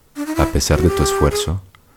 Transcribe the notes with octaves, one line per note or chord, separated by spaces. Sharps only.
D4
D#4
E4
F#4
G4
G#4